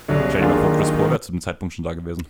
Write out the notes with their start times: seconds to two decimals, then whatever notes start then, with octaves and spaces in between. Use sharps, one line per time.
0.08 C2 B2 D3 F#3
0.19 C#3
0.29 C#3
0.39 D3 F#3 A#3 D4 F4 G#4
0.54 D#3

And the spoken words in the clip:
Stell dir mal vor, Chris Paul wäre zu dem Zeitpunkt schon da gewesen.